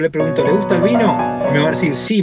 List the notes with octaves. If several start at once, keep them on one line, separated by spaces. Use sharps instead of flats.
B2 C#5
B4
F#3 B3 C#5
B2 D5
D5
F#3 B3 F5
A5
B2 G#5
D5
F#3 B3 C#5
B2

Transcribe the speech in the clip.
le pregunto, ¿le gusta el vino? Y me van a decir, sí,